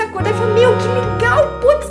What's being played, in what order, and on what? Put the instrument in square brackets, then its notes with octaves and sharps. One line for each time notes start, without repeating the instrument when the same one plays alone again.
[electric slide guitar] G#2 [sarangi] F#3 [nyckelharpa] A#4 D#6